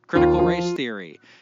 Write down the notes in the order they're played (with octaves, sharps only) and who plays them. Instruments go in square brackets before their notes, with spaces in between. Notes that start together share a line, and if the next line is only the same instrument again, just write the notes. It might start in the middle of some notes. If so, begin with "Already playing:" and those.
[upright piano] D#2 [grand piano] F4
[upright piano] F3